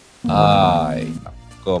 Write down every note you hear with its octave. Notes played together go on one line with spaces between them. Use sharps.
D#3 A#3 B3